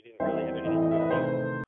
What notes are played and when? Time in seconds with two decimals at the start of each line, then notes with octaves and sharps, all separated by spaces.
0.20 E2 D#3 G3 C4 D#4 C5 E5
0.65 A2 E3 A3 C4 D#5
0.74 E5
0.82 D#5
0.91 E5
1.00 B4 D#5
1.10 C3 D#3 A3 C5